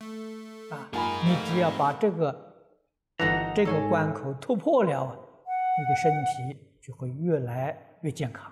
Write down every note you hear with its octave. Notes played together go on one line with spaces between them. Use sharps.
A3
F#2 A#3 D#4 F4 G#4 A#4 G#5 B5
G3 A3 C4 C5 F5
G1 D#3 E3 D#4 F#5 A5 A#5
G#2 A4 C#5 G#5
F#5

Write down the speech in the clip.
啊，你只要把这个这个关口突破了，你的身体就会越来越健康。